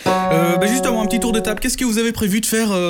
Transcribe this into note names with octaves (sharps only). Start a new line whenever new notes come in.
F#3 C#5